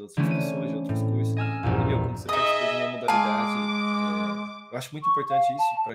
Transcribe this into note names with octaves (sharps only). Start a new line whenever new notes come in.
D3 E3 A3 C4 C#4
D#7
A2
D#5 G#5 E6 F6
A#1 E2 G2 A#2
D#4 G#4 D#5 E5 D#6
G#3 G#4 F5 A5 D6
C#6
F5
A5